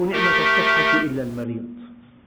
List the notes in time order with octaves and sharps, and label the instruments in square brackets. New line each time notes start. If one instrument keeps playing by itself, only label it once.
[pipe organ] A3 G4 A#4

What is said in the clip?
نعمة الصحة إلا المريض.